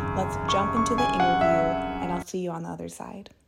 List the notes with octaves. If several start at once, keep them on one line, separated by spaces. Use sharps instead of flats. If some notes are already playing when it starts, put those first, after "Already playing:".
Already playing: G#1 F#2 C#3
C#6
C#6
G#5
F#5
E5